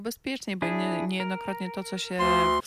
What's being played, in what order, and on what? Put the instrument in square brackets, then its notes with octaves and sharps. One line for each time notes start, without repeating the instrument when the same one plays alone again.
[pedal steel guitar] D4 E4 G#4
A#4
[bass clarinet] D2 [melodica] C6